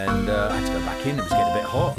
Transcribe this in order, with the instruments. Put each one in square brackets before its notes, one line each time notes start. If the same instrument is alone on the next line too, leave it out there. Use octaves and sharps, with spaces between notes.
[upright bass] F#1 [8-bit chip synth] A#3 [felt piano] C#6 E6 F#6
[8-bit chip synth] C4 E4
[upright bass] F3 [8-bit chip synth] D#5
[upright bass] A3 [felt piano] C4 F5 [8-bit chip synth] C5
[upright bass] C3 G3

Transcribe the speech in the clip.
and uh, I had to go back in. It was getting a bit hot.